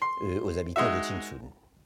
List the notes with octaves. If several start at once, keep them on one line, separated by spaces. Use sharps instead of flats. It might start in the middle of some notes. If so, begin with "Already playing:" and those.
C6
G#3 D#4 F#4 E5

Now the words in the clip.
euh, aux habitants de Qingsun.